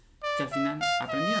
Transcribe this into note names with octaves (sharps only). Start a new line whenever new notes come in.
D5
E5
F5
D#5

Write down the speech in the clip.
que al final aprendió,